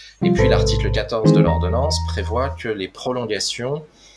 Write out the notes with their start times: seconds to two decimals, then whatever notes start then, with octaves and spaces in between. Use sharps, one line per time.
0.22 C3 F3 G3 F4
0.37 A1 G#2 C3 A4 B4 C5
1.24 D#3 E3 G#3 C4 G#4 C5
1.46 E2 A#5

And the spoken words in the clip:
Et puis l'article 14 de l'ordonnance prévoit que les prolongations